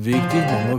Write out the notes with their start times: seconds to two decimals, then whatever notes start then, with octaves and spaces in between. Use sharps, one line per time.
0.12 F3
0.31 G3
0.48 G#3